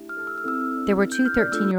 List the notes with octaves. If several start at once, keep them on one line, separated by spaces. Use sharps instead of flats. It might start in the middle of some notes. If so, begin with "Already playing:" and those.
Already playing: A3 E4 G4
F6
E6
F6
C4 E4 A4 E6
G6
F6
A3 D4 F4 A4 E6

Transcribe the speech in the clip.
There were two 13 year